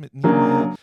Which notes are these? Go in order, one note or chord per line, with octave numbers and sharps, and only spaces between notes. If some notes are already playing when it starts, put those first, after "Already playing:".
C#3 F#3 A#3 D4